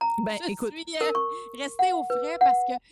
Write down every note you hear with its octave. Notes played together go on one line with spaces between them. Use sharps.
A#5
A#4
C#6
F#5
B4
F#5